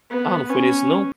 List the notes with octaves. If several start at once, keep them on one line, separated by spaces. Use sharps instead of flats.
B3
C#4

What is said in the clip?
Ah, não foi nesse não?